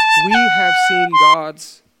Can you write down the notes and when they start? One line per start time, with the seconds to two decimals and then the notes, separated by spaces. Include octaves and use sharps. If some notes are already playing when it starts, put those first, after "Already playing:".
Already playing: A5
0.30 A5
0.34 F#5
1.12 C6